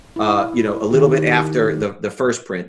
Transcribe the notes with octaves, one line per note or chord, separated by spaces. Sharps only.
E4
D#3 G4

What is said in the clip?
uh, you know, a little bit after the, the first print.